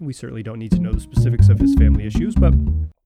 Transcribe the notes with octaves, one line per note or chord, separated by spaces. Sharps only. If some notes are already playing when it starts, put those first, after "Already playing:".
F3
D#4
A#2
G2
C#4
C#2
G#2
A#3
C2
D2
D#2